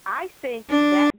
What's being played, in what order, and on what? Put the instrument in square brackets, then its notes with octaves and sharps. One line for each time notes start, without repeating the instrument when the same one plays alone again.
[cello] D4